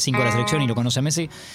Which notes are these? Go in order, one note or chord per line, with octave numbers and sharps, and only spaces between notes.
G#3